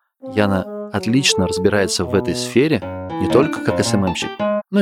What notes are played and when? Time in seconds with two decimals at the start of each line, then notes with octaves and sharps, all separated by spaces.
0.23 C4
0.60 G#3
0.96 F#3
1.29 A4
1.69 A3
2.01 B2
2.82 F#2
3.10 E3
3.30 D#2
3.43 D4
3.56 D4
3.69 F2
3.85 A#2
4.07 A5
4.22 G4
4.39 G#3